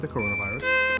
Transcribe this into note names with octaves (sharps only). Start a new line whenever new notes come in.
D7
C5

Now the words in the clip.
the coronavirus,